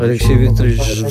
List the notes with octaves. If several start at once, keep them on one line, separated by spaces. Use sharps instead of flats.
G1 A2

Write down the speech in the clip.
Алексей Очень Викторович